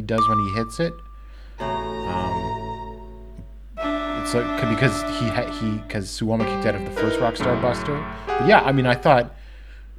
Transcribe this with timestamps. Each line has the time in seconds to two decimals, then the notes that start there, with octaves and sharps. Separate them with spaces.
0.18 D6
1.60 A1 A2 C#3 A3 F#4 C#5 A#5
3.78 D4 E5
6.40 G3 G4 C5
6.96 D#4 E4 A#4 B4
7.40 F#2 A2 C#3 A3
8.27 G4 G#4 F#5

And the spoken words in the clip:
does when he hits it. Um, it's like because he ha- he because Suwama kicked out of the first Rockstar Buster. But yeah, I mean, I thought